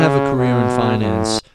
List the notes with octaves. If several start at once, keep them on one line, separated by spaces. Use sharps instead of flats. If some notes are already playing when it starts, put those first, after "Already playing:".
Already playing: C#3
B2
A2